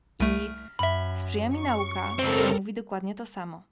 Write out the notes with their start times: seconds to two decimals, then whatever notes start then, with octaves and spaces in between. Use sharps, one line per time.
0.20 C2 A3 F6 D7 D#7
0.79 F#2 E5 B5
1.49 C#6
2.19 C#2 C4 A4 A#4 A#5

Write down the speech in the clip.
I sprzyja mi nauka, która mówi dokładnie to samo.